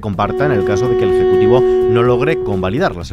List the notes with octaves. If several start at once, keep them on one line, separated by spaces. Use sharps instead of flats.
A#3 F#4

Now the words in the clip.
comparta en el caso de que el Ejecutivo no logre convalidarlas.